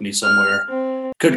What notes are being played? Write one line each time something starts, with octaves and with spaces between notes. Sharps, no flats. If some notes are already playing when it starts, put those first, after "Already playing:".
F6
C4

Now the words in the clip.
me somewhere could